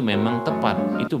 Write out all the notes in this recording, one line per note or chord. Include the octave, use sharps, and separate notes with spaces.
C4 E4 F#4 A#4 C#5 G5
G#5 C6 C#6 F#6
F#2 E3 A3 C#5 D#5 G#5
F3 G3 A3 D4 C#5
E2 C4 F#4 C5 D#5 F6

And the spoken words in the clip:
memang tepat, itu